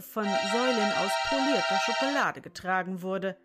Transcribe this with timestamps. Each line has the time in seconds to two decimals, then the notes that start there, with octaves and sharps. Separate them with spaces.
0.21 E5 G5 A#5 F6